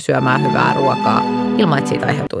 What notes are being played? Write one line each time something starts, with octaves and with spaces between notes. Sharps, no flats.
D#3 F#3 A3 A5
B2 G#3 B3
D3 G3 B3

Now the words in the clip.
syömään hyvää ruokaa ilman, että siitä aiheutuu